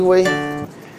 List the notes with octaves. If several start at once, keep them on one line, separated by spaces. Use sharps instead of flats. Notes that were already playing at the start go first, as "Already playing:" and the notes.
D3 A3 D5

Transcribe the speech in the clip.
güey.